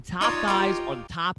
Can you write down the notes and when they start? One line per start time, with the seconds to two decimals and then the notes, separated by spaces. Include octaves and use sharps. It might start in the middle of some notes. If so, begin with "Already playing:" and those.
0.21 D#4 F4 C#5 D5
0.48 F4 G4 A#4